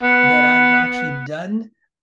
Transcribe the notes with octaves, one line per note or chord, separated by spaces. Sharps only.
B3